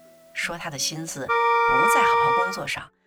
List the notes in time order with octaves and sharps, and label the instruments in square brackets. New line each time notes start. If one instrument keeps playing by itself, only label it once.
[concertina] A#4 D6